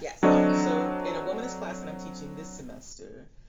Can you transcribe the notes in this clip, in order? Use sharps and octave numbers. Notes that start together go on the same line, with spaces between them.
F#3 C4 D4 A4 C#5 D#5